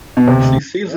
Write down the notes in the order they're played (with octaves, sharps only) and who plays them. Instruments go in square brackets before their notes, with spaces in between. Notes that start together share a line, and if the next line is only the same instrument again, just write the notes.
[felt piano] B2
[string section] D2 [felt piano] C3